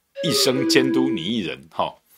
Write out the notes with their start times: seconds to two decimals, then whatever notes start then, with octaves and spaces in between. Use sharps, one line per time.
0.16 C#5
0.25 G#4
0.34 G4
0.44 B4
0.53 E4